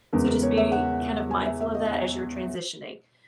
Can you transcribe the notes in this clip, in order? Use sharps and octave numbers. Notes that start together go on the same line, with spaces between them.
E2 C#3 G#3 B3 A#4
A#4
C#5
E5
F#5
G#5
E5
E5
D#5